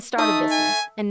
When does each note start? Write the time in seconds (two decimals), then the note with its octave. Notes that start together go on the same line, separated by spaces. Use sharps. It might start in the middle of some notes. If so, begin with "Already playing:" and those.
0.18 A3 D#4 D#6
0.51 G#5